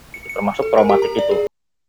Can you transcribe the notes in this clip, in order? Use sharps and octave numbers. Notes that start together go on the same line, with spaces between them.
C#7
C#7
A4
A#4
G4
A#5
D5
G#4